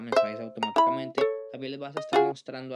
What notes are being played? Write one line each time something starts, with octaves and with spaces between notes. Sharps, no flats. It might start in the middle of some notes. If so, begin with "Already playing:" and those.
C5 E5
A#5
E4 B5
A4 C#5
D#5
F4 F#4 G#4